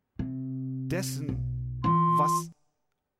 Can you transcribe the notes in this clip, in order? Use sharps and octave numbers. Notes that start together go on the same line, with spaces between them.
C3
B1
E3 F4 C6